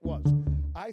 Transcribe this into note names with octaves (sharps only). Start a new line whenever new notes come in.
D2
D3
D2